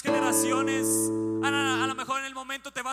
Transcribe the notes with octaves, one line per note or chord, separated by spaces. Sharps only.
A2 D4